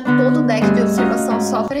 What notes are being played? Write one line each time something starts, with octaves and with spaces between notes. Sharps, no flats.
D3 B3 D4
G2 A3 C4 G#4 D#5 E6
C#4 D#4 F4 F#4 D#5
G#2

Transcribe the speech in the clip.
todo o deck de observação só para